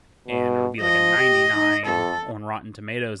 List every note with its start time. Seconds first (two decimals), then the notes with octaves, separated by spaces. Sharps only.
0.28 B2
0.81 F3 D#5
1.18 G4
1.54 D#4
1.86 F2 A4